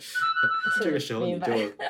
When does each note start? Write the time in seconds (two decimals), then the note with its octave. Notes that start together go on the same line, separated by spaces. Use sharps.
0.15 F#6
0.21 E6
0.35 F#6
0.50 E6
0.62 F#6